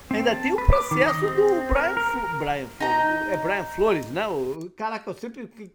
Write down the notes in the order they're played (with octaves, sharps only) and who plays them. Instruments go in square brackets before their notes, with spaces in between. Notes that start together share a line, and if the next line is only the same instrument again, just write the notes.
[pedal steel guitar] C4
A5
B4
D6
D#3
D#5
C4
A#4
A#4
A#4
[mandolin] D#4 A#5